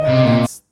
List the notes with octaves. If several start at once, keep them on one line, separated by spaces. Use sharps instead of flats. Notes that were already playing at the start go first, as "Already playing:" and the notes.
Already playing: D#5
C3
A#2